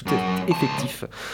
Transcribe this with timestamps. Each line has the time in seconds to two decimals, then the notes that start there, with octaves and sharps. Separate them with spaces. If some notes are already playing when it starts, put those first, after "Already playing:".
0.06 F#2
0.51 C#2 A5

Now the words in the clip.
effectif.